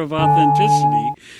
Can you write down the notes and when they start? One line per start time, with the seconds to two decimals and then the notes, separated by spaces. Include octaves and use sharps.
0.19 D3 G#5